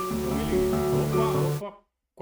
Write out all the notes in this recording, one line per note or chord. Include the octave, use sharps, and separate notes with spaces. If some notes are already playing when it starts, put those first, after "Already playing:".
Already playing: F#3 D6
D2
D2
F#3
D2
D3
F#3 D6
D3